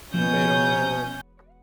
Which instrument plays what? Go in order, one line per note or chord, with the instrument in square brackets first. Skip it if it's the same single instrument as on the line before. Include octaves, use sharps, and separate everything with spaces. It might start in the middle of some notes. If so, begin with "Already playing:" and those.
[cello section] B2 [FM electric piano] F3 [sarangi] C#4 [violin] D#6 G6